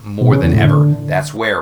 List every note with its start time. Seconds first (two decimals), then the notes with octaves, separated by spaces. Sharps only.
0.21 B2
0.32 C#3
0.43 E2
0.53 A2
0.64 D3